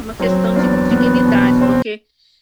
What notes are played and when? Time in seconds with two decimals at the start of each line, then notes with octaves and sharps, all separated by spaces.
0.20 F#3 C4
0.55 E2 D4
0.91 E2 B3
1.26 B2
1.61 C4